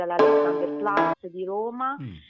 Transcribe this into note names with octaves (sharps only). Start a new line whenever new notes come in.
D3
E3